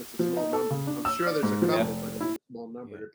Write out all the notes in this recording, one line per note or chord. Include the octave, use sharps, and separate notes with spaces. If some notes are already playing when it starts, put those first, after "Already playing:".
F3
D#4
A4
C#3
D4
E6
D5
G#2
F3
F1
E4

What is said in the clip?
It's a small number. I'm sure there's a couple, Yeah. but it's a small number.